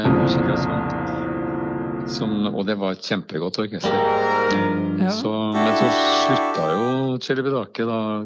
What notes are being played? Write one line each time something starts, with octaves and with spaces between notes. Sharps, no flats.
G1 C2 F2 A#2 C#3
G#2 G3 A#3 G4 A#4
G2 F3
D4 E4 F#4 G4 A4
G4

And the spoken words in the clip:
musikere som, som Og det var et kjempegodt orkester. Ja. Så, men så slutta jo Chelebedake da